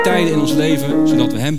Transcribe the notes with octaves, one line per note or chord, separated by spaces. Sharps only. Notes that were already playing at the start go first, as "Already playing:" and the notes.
Already playing: A#4
G#3
D#3
C#4
C#4
D#3
C#4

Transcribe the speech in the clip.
tijden in ons leven, zodat we Hem